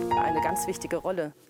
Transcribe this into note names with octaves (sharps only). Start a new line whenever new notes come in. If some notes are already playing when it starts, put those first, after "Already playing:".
Already playing: A#2 F3 A#3
A#5
G#5
G#5
A#5
G#5